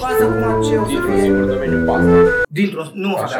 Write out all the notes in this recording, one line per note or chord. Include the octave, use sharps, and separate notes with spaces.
A4
A2 E4
F4
E4
D4
E4
F4
G2 G4
B4
C5
E2 B4
B4
F2
A4
B4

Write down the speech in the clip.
pas acum ce o să Dintr-un fie? singur domeniu paste. Dintr-o, nu mă fac Așa.